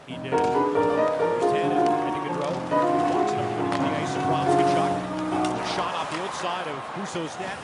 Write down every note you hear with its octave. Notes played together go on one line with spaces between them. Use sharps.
F1
F1 F#4 A#4
D4 G#4 B4
A#1 A#4 D5
D5
A#3 B4 D#5
F3 A#4 D5
G#3 F4 G#4
D3 F#4
F4
A#3 F#4
A#3
F3
F1
D3 B4 D#5
F4
D3 F#4
F#4
G#3 F4
F#4
A#2
F#2 F4
G#1
F#1 F#4
F#4
F#1
F#4
D4 F4 G#4
F#3
B1
D#4
B1 F#4
A#3